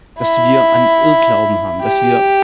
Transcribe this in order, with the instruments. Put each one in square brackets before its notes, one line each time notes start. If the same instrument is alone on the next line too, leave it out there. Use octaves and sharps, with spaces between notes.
[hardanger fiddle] E4
G4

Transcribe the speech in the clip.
dass wir an Irrglauben haben, dass wir